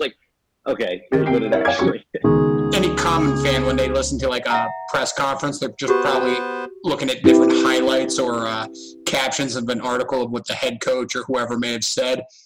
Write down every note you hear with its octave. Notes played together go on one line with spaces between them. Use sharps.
D#3 G4
C3 G5 C7
E4 A#4 C#5
C#5 F5 G5 G#5 D6 G#6
C#3 F#3 G4 C#6
C#2 B2 D#3 G#3 G#4
E5 F#5 A#5
B3 F#4 G4 B4 C5
C4 E4 G4 B4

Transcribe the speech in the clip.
like, okay, here's what it actually is. any common fan when they listen to like a press conference they're just probably looking at different highlights or uh, captions of an article of what the head coach or whoever may have said